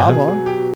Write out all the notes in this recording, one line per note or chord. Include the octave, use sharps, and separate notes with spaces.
B2 G#4
G#4
F#3
G4
B2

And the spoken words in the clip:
aber